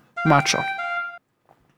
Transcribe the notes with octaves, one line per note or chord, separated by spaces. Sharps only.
F5
G5
G5
F5